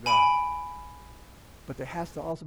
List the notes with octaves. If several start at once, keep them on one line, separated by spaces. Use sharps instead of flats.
G#5 B5 D7